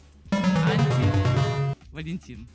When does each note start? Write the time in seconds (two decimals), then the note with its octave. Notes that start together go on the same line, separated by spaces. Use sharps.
0.32 G3
0.44 F#3
0.56 E3
0.67 D3
0.79 C#3
0.90 B2
1.02 G2
1.14 G2
1.25 B2
1.37 C#3